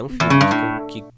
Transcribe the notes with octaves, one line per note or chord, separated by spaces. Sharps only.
E2
C#3
G2
A2